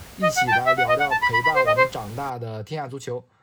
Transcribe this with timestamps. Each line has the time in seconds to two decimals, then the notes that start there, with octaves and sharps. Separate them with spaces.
0.23 D#5
0.37 F#5
0.48 A5
0.52 G5
0.66 E5
0.78 F#5
0.89 D#5
1.00 F#5
1.11 A5
1.22 B5
1.33 B5
1.44 B5
1.56 C5
1.67 D#5
1.77 C5